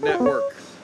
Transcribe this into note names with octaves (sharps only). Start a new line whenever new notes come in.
A4
G4
F4
B3
C#5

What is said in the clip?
Network